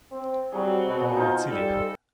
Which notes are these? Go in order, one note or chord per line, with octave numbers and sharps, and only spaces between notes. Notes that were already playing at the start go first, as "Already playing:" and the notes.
C4
F#3 G3 C4 F#4 G#4
B2
D#4 F4 C5
G3 A4